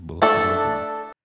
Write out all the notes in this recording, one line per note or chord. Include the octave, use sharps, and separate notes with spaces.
A3 D4 A4